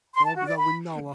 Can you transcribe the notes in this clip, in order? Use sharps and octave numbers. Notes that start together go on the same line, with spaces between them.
C6
A5
F#4
D5
B5